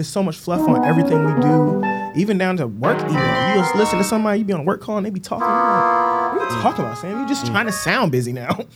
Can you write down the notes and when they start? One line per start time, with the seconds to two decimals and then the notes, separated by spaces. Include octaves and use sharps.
0.56 D#4
0.68 B3
0.83 G#5
0.97 C#4
1.12 A#4
1.24 G#4
1.37 B3
1.49 B4
1.67 G3
1.83 A5
2.83 D#3 F#3 G#3
3.14 A1 C4 D5 B5
3.35 C6
3.59 B3 A#4
3.78 D#4 C#6 E6
5.40 A#3 B3 E4 F4
6.39 F#3 E4 C5 D#6
6.69 G#4
7.12 C#4
7.64 C#5 D#5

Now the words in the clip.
It's so much fluff on everything we do, even down to work emails. You just listen to somebody, you be on a work call, and they be talking, you like, what are you mm. talking about, Sam? You're just mm. trying to sound busy now.